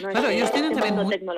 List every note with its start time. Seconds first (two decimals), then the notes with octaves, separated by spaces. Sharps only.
0.17 A4 A#4 C#5
0.42 A3 C4 A4
0.53 F3 E4 A4
0.81 G#3 C4 D4